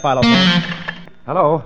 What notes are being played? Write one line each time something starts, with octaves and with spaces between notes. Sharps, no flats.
A#3
F#3
F3